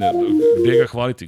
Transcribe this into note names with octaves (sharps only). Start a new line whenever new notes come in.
F5
F4
D#4
A#4
F4
A#4